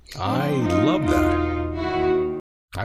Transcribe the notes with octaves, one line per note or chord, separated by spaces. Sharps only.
A2 F3 C4 D4
D#4 F4
E2 B2 D#4 F4
D#2 D#3 E4 F#4